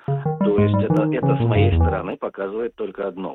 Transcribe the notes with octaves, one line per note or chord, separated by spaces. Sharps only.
C#3
D#3
G3
G#2 G#3
G3
D#3 E3
C#3 E3
A#2
G2 C#3
E2
E3
D#3